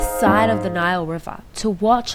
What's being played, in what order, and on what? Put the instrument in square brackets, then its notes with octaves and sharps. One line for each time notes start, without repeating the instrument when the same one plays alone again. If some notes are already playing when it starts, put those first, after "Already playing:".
Already playing: [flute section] D#4 G#4 C5 F5
[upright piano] G#2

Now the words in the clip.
side of the Nile River to watch